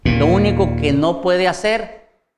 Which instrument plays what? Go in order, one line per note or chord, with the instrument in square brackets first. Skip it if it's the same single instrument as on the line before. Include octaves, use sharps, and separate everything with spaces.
[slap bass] D#2 A#2